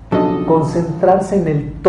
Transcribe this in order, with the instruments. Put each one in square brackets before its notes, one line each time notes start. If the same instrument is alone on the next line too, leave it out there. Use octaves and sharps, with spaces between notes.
[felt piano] B1 C#3 [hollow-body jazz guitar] F3 [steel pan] F#3 D4 [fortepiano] A4 D#5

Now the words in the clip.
concentrarse en el,